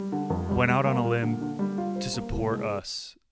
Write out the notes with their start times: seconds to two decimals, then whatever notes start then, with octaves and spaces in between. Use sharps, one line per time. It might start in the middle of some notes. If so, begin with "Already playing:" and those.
Already playing: G3
0.12 D3
0.30 F2
0.49 G3
0.68 G3
0.86 A#3
1.04 A#2
1.23 D3
1.41 D3
1.59 G3
1.78 F4
1.96 C5
2.14 A#3
2.32 C2
2.51 G#3